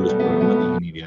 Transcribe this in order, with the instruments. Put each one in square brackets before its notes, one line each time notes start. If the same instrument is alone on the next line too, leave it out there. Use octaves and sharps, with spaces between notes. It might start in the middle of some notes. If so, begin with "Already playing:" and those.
Already playing: [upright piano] B2 F#3 A3 B3
G3
B3
A3
B2 F#3 B3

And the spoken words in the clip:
los programas de ingeniería